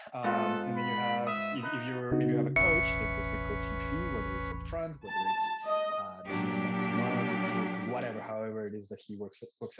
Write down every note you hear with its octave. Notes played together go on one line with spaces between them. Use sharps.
G#2 B3 F4 A4
B5
E5 D#6
D#4 B4
C#3 B3 D4 D#4 F#4
E1 A1 C#4 B4 E5 C#7
A5
D#5
A#2 F#3 D4 G4